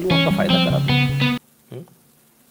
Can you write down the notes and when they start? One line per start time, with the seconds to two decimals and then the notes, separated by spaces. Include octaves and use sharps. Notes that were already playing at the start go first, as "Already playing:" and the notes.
0.11 E3 C#4
0.30 G3
0.50 F3 C4
0.70 C#3
0.89 C#3 B3
1.09 C#3
1.21 B3